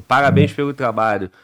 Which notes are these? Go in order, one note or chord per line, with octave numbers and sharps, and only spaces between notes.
G#2 D#3 F#3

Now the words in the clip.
Parabéns pelo trabalho.